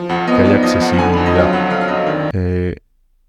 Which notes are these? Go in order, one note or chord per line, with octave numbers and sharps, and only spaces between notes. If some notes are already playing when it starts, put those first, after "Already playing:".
Already playing: F3
F2 F#5
B3 D#5
D#4 D5
F3 D#5
F2 F#5
F#5
D3 G#5
B5
F2
D#5
F#3 F5
F2 F#5
D3 F5
F5
F2 D#5
D#3 D5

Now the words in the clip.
que haya accesibilidad. Eh,